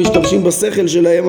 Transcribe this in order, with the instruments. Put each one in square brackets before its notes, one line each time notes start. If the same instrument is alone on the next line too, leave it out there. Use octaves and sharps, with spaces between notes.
[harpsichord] A3
E4
C#5